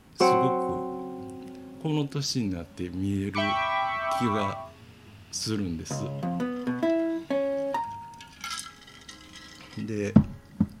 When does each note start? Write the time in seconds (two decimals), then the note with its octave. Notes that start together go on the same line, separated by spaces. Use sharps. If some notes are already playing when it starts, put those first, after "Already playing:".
0.20 F#3 C4 F#5
3.35 E5 G5 B5 C#6 D6
5.91 C#2
6.23 F2
6.40 B3
6.67 B2
6.83 E4
7.30 C#4
7.74 A#5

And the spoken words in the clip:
すごくこの年になって見える気がするんです。で